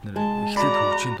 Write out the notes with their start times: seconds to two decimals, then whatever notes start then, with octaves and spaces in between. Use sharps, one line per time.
0.16 G#3 A5
0.57 F#4 D5 A#5 B5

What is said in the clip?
нар эхлээд хөгжинд